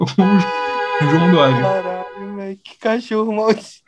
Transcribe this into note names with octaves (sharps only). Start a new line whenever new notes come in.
G#4 B4